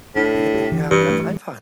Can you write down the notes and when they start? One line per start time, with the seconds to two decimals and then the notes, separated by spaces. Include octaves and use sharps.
0.16 A2 D4
0.35 D4
0.54 G4
0.72 E3
0.91 G2 E3
1.09 A3